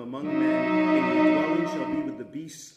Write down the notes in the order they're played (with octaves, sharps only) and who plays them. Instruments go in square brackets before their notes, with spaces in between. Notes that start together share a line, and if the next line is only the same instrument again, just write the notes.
[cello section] F#3 D#4 E5